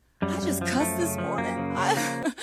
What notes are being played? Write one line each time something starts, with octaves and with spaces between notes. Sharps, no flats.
F#2 G3
F#2
F3
F#2 A3
C#3
F3
F#2 A#3
C#3
C#3
F3 A#3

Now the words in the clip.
I just cussed this morning. I,